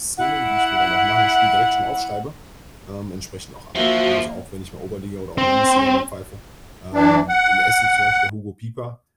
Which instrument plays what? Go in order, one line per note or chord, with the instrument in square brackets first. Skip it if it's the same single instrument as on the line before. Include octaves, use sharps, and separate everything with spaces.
[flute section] E4 F#5
[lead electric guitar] F3 [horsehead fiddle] A#3 [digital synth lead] F#4 [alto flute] E5
[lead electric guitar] C4
[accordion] E3 D4
F#5